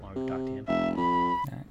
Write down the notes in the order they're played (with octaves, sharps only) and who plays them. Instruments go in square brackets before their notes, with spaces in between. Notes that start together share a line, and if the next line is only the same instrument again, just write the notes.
[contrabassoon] C3
[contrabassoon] F1 [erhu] E5
[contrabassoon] F2 [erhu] B5